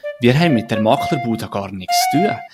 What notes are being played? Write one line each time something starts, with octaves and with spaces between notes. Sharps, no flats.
D5
F5
D5
C#5
F5
F5
F#5
F5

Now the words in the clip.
wir haben mit der Maklerbude gar nichts zu tun.